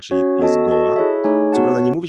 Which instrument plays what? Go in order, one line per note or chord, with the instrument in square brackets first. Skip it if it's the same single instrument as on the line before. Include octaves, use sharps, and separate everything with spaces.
[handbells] C#4 F#4 C#5
B3 F#4 A4 D#5 A5
F#4 A4 D#5 A5
E4 G#4 C#5 E5
A3 D#4 G#4 C#5 G#5
B3 F#4 C#5 F#5 A5